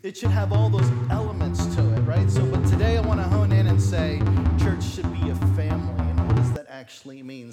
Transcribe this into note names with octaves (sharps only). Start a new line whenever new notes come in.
G2
A2
C3
B2
F2
F2
F2
A2
B2
G2
C3
F2
G2
F2
E2
E2
F2
G2
A2
G2
F2
A2
G2
F2
E2
G2
F2
F2
F2
G2
F2
E2
F2
A2
B2